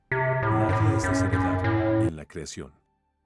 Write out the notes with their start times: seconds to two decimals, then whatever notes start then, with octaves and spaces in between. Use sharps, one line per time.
0.12 C3
0.42 A2
0.69 F#2
0.73 A2
1.04 F#2
1.33 F#2
1.64 A2